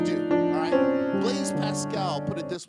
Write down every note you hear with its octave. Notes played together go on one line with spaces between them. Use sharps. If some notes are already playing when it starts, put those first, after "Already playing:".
Already playing: F3 A3 D4 D#4
F3 D4
C4 C#4
G3
D3
D3
C4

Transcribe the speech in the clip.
due, all right? Blaise Pascal put it this